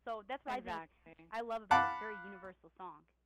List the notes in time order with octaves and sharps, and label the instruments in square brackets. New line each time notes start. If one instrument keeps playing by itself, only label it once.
[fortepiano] F5 F#5 A5 B5 D6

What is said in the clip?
So that's what I Exactly. think I love about it. It's a very universal song.